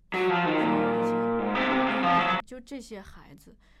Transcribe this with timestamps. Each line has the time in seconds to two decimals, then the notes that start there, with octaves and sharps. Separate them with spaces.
0.14 F#3
0.30 F3
0.45 D#3
0.61 A#2
1.39 G#2
1.55 C3
1.71 C3
1.87 C#3
2.03 F3
2.18 F#3